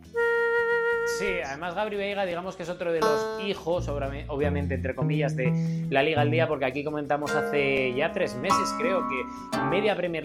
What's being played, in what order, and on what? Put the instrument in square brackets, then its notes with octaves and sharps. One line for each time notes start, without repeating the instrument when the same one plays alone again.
[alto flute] A#4
[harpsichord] A3
[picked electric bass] A#1
F2
D#3
E3
B2
[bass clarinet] G#3 [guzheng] A#4 C5 F5
[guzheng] C#4 [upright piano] B5 C#6 E6
[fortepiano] B2
[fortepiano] D2 [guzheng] C#3 G4 A4 [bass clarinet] D#4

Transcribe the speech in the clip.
Sí, además Gabri Veiga, digamos que es otro de los hijos, obviamente, entre comillas, de la Liga al Día, porque aquí comentamos hace ya tres meses, creo que media Premier